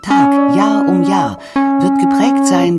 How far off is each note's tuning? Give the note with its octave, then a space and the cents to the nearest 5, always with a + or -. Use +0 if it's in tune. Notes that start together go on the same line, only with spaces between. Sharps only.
C#4 +20
C#4 -10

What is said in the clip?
Tag, Jahr um Jahr, wird geprägt sein